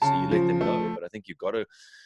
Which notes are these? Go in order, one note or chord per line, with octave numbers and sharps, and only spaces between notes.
C#3 A5
F3
A3